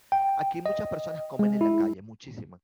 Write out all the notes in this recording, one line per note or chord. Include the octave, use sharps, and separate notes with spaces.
G5
D#5
G#3
E4